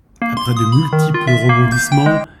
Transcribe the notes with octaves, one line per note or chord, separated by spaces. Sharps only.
A#3
C6
D#6
B5
D#3
F4
E5
A#3
G6
G5
G#3